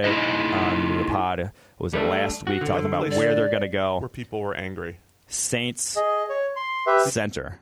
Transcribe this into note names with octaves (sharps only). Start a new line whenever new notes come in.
D#4 E4 G#4 D#5
G3 A3 D4
F#4
D3
D5
G#4 D#5
C#5
C6
G4 B4 E5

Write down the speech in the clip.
it on the pod. Was it last week? Talking about where they're going to go. Where people were angry. Saints center.